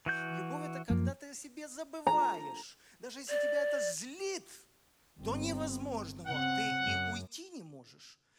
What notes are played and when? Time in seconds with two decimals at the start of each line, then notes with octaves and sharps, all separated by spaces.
0.06 E3 F#4 G6
0.90 F#2 F3 A#3
2.07 A#5
3.29 D5
5.20 G1 C4
6.27 C#3 C4 F#5
6.81 F#2